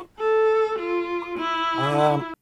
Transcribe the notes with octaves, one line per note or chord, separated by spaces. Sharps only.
A4
F4
E4
E4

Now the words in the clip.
А,